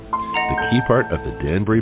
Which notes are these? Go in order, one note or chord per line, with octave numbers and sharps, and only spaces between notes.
C6
D#5 F#5 A#5
A4 A5 G6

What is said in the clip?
The key part of the Danbury